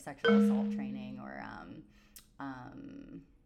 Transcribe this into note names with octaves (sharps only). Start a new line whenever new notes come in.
G#3 A#4